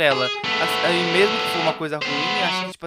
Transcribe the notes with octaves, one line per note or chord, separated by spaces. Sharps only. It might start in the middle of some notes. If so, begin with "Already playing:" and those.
G#4
A3 B3
B3 C5
F#3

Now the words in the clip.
ela. As- E mesmo que for uma coisa ruim, acho que, tipo